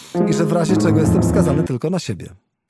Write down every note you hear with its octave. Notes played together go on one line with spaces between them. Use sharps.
F3
G#3
G#2
A2
G#2
F2
E2
F2